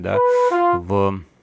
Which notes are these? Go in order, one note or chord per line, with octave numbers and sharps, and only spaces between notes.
B4
F4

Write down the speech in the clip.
да, в